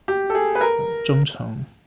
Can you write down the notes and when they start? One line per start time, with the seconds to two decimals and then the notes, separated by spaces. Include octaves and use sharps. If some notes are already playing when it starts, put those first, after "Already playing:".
0.08 G4
0.30 A4
0.35 G#4
0.55 B4
0.61 A#4